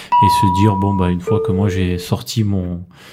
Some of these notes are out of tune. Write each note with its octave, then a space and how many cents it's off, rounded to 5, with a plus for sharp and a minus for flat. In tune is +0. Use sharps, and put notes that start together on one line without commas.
B5 -30
A4 +20